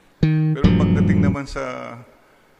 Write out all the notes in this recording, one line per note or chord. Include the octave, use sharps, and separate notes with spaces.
D#3
D#1 G2 F3 F#3